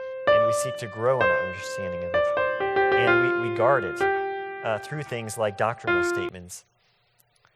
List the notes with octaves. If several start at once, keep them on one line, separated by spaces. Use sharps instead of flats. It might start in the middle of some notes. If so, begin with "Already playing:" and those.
Already playing: C5
D5
C5
D5
C5
G4
G4
G4
F4
G4
F4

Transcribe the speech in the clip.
and we seek to grow in our understanding of it, and we, we guard it uh, through things like doctrinal statements.